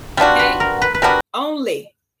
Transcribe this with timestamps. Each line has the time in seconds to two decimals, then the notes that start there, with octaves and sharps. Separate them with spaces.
0.17 G3 B3 D4 F4 F#4
0.39 B4
0.60 A#4
0.82 B4
0.94 B4
1.02 G3 B3 D4 F#4 A#4